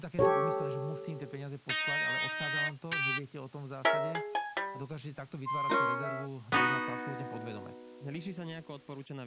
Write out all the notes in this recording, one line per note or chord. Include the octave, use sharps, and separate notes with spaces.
G4 A4 C#5
D#4
G4
G#3 C#4 A#4 E5
G#4
G#5
G3
C6
C#4 D#4 A#4
E5
B3 D#4 F#4